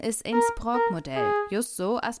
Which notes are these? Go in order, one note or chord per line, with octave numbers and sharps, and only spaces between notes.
A#4
A#4
G#4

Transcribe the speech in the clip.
ist ein Sprog-Modell. Just so als